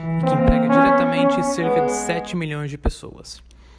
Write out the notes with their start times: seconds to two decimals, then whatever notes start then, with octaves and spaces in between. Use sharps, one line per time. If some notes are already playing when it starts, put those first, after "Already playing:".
Already playing: E3
0.23 A#3 C4
0.69 B3 C#4
1.15 C#4
1.61 G#3 B3